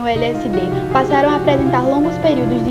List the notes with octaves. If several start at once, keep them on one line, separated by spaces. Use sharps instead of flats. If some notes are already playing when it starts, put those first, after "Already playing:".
C3 D#4
G#3 F4
F3 F#4
C3 G4
C3 G#4
G#3 G4
F3 F#4
C3 E4
C3 F4
G#3 F4
F3 D4
C3 E4
C3 F4